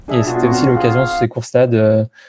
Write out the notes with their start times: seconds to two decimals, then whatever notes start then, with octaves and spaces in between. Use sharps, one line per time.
0.08 D4 G#4 E5
0.26 B2 D4 F4 F#4
0.44 C4 F4 F#4
0.75 F4 G#4 F5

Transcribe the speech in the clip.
Et c'était aussi l'occasion sur ces courses-là de,